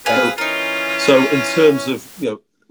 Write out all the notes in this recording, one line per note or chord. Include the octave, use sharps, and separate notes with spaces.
C4 G#4 B4 F5 G#5
E3 C#4 D#4 F4 A#4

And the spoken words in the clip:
Yeah. So, so, in terms of you know,